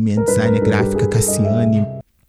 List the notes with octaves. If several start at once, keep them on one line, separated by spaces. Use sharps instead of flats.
A#4
G2 B4
A#4
G2 A4
G4
G2 G#4
A4
G2 D#5
E5
C3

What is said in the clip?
minha designer gráfica, Cassiane.